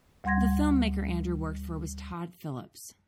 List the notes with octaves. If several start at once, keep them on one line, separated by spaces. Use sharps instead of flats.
D2 G3 F#5 C6 G#6 A#6